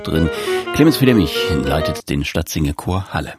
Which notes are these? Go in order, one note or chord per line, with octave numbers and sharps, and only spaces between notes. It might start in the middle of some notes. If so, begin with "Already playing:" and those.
Already playing: G#3
A#2 B4
A#4
G#4
A#2 F#4
F4
G#3
F#4
A#3 G#4
B2 A#4
A#3 B4
D#5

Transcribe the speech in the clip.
drin. Clemens Flemich leitet den Stadtsingechor Halle.